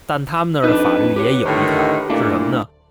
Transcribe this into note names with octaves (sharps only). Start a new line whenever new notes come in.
F2 D4 D#4 B4
G4 B4 C#5
A2 D3 D#3
A#2 A3 A#3 D4 E4